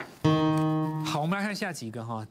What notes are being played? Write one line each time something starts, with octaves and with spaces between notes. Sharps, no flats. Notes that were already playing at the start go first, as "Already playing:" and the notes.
D#3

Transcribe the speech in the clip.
好，我们来看下几个哈。